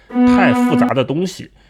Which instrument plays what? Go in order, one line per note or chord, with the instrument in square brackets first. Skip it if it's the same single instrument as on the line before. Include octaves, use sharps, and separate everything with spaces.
[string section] B3